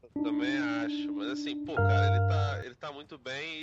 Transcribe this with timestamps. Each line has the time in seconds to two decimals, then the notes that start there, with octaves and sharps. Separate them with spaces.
0.16 D4 D#4
1.77 G2 A#4 F5 F6